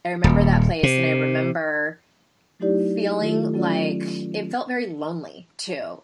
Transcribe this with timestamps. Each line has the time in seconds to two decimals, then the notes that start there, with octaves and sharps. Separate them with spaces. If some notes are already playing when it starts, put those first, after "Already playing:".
0.24 D#1
0.83 C3
2.60 F#3 A3 D#4 E4 G4 D5
3.20 D#3 A3 F4 A4
3.54 F#3 C#4 F4 D5